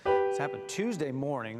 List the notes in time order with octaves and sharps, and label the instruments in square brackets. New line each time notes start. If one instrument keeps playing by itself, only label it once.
[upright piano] G4 B4